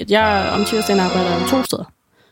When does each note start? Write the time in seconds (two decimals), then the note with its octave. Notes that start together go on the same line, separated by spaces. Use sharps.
0.19 F2 F5 E6 D#7
1.08 F#2 F#3 B3 F5 C#6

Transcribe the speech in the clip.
at jeg om tirsdagen arbejder jo to steder.